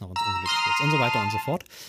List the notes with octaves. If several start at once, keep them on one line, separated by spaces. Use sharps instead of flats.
A#5 E6
C6 D#6 F6
A5